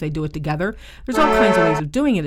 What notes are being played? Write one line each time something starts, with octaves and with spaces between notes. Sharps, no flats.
F#3 A3 A4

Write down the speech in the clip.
they do it together. There's all kinds of ways of doing it.